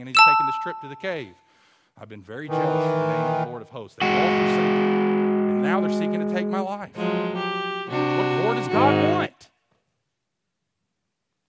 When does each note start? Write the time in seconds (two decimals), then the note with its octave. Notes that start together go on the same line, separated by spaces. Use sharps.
0.15 A5 E6 E7
2.47 D#3 E3
4.02 G#3 F#4
6.96 F3 F#3 G#3
7.37 G4
7.89 C3 D4 F#4
8.69 G#2 D#3 F#4